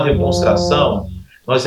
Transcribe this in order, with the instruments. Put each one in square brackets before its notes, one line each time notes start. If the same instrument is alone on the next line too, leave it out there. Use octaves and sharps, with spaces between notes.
[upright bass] C#2 F#2 [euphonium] F3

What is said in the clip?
demonstração. Nós